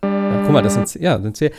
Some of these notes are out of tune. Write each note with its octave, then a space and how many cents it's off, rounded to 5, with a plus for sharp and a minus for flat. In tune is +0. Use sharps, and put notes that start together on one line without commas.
G3 +25 D4 +0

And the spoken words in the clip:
Ja, guck mal, das sind, ja, sind zehn.